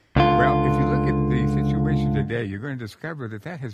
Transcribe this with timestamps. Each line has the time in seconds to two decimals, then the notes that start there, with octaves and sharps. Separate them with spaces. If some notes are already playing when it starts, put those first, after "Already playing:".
0.16 C#2 D3 F4